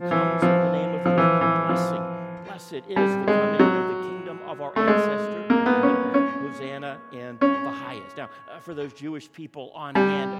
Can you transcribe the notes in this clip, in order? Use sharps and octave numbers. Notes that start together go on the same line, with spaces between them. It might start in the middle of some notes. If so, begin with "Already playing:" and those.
Already playing: F3
E3
F3
F3
E3
E3
F3
G3
G#3
F#3
A3
G#3
A#3
B3
C#4
C#4
C#4
G3